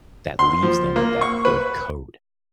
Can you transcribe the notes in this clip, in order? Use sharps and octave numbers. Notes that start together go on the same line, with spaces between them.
C6
F3
A#3
C#6
B4